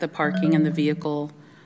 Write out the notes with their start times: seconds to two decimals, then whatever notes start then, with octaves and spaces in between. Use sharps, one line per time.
0.24 F#3
0.34 F#3
0.45 E3